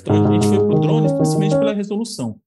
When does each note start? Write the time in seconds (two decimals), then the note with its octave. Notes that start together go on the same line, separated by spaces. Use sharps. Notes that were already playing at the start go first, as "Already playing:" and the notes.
0.09 G#2
0.25 G#2
0.41 G#2
0.57 G#3
0.73 D#3
0.89 D#3
1.04 C#4
1.19 D#3
1.35 D#3
1.51 C#4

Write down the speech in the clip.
Então, a gente foi para o drone principalmente pela resolução.